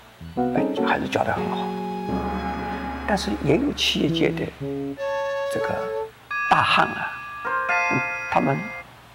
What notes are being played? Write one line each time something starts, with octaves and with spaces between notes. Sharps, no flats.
E2
C2 C3 B3 F#4 F5 F#5
G3 C4 C#4 D#4 G#4 A4
G3 A#3 C#4 F#4 A4 C#5
G3 C4
F#3 A#3 G#4 G#5 A#5
E3
C#3
C#5 A5
A4
D6 G#6 D#7
A#4 C5
F5 A5 B6 C7 D#7